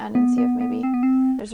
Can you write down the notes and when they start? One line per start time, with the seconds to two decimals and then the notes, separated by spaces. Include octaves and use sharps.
0.15 B3
0.38 B3
0.61 B3
0.83 C4
0.94 B3
1.03 C4